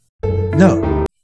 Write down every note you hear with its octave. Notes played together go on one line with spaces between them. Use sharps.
F#2 A4
E4
D2 A2 D#4 G4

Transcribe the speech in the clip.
No,